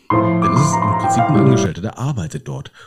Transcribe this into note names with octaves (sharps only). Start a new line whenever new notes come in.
A2 F3 C6
D6
C6
A#5
C6
A#5
G5
F5
A2 G3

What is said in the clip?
Dann ist es im Prinzip ein Angestellter, der arbeitet dort.